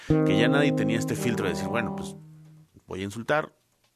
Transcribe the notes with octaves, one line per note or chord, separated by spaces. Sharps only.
D#3 C4
F#2 G3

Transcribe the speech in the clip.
Que ya nadie tenía este filtro de decir, bueno, pues voy a insultar